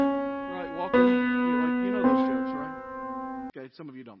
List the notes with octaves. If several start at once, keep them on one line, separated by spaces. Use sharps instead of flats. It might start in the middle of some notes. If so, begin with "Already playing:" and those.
Already playing: C#4
B3
C4